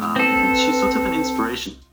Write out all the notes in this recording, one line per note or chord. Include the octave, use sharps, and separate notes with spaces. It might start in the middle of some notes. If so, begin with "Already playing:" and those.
C4 A4 B4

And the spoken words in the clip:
um, and she's sort of an inspiration